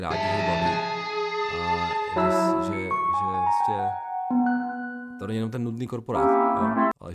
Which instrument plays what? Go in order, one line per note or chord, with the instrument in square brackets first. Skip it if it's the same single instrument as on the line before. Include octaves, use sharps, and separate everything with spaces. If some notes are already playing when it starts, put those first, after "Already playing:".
[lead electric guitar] G#4 E5 [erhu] A5
[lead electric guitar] G#4
[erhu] A5
[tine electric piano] F#3 E4 E6
[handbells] C#7
C#6
G#5
G#5
A#5
G5
F#5
B3
F#6
[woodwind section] A#3 C4 C#4 E4 G4
A3
A3 C4 E4 A4